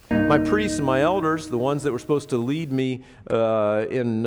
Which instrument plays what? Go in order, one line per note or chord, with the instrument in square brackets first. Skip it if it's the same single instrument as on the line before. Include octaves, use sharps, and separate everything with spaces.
[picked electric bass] C2 G2 A#3 [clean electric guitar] D#4